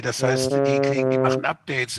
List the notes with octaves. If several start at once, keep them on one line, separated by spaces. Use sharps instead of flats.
C3
C#3
C3